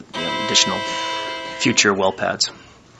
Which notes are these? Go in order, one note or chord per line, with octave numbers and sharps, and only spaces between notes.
E4 C5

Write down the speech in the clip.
you know additional future well pads